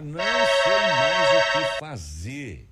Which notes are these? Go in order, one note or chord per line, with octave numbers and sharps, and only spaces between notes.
C#5 E5 A#5 G6